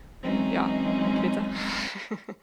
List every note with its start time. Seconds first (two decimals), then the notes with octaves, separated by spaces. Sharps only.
0.22 E3 F#3 G#3 C4 C#4 D#4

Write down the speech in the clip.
Ja, ik weet dat.